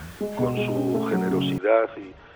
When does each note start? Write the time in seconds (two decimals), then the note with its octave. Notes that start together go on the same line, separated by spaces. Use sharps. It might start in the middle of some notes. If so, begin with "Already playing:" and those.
0.21 G#3
0.39 B2
0.57 G#3
0.76 C#4
0.94 A3
1.13 F#3
1.31 C#3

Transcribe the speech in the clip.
con su generosidad y